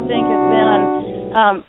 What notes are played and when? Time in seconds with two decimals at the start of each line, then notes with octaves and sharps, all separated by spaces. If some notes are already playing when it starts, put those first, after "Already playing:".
Already playing: D2 C3 F#3 B3
0.12 D4 F#4
0.40 C2 C3 F#3
0.96 B1 A2 G3 B3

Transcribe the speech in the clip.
think, has been um,